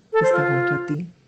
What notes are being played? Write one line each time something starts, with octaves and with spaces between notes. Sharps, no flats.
A4
C5
F4